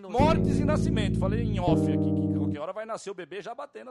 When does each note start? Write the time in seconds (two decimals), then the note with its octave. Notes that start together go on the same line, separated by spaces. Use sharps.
0.20 A1 F#2
1.67 G2 D#3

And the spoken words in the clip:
Mortes e nascimento. Falei em off aqui, que qualquer hora vai nascer o bebê já batendo.